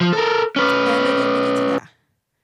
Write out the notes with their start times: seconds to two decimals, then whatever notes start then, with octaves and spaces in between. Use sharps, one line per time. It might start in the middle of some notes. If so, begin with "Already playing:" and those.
0.01 F3
0.13 A4 A#4
0.56 C#4 B4